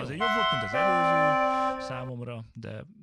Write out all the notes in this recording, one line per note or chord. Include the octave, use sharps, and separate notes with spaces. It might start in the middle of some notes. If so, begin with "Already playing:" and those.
E5 F#5 C6
C4 D5